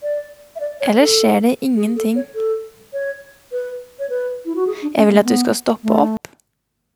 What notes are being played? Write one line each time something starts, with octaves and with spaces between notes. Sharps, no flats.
D5
E5
D5
C#5
A4
G#4
A4
C#5
A4
C#5
B4
C#5
B4
E4
F#4
G#4
D4
C#4
A3
B3
A3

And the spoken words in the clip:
Eller skjer det ingenting? Jeg vil at du skal stoppe opp.